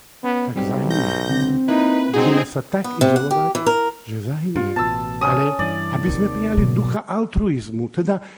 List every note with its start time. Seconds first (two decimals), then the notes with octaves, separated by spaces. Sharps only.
0.24 B3 C#4
0.56 B1 G3 C4 G4
0.90 G6 A#6
1.29 C#2 D3 C4
1.68 A#3 D#4 E4 B4
2.13 G#2 C4 C#4 D#4 F#4 G#4
2.84 B3
3.01 C3
3.16 F#5
3.31 G4
3.55 E3
3.66 A#4
4.56 G2 F4
4.76 A1 B2 A5 E6
5.21 C#4 D#6
5.59 G2 E3 D5
6.06 D#2 C3 D#3
6.57 G#2 B2 F#3 A#3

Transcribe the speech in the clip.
tak zahynieme. Budeme sa tak izolovať, že zahynieme. Ale aby sme prijali ducha altruizmu, teda